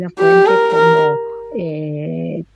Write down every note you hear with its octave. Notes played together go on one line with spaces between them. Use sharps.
G4
A#4
A#4